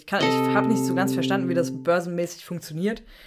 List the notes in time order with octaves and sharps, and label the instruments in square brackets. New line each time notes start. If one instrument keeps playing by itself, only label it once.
[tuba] C3 [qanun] A4 D#5